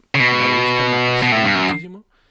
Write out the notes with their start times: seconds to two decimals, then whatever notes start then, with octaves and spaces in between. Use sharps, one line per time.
0.15 C#3
0.20 B2
1.22 B2
1.32 A2
1.44 G2
1.55 F#2